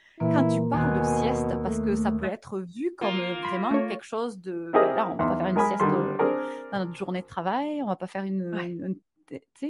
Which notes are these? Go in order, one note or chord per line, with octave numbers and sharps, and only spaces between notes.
A#2 E3 A#3 E4
D#2 B2 C4 G#5 F#6
A3
A#3 F4
B5 C6
A3 C#5
C4 E4 G4 G#4 A#4 D#5
E2 D#4 C6
G#3 A#4 G#5 B5 D#6
D3 D#3 G3 C6
C4 D4 G#4 A#4 D5